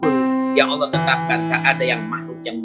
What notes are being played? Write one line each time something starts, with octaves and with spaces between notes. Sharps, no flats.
C4
E3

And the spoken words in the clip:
pun yang Allah tetapkan tak ada yang makhluk yang